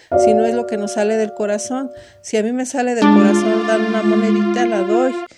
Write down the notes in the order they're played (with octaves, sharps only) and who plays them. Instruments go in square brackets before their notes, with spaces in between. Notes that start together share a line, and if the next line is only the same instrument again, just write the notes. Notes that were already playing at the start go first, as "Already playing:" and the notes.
[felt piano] F#4 D5 F5
[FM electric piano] G#3 D6 A6 [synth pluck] D4 [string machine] F4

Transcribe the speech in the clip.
sino es lo que nos sale del corazón. Si a mí me sale del corazón dar una monedita, la doy.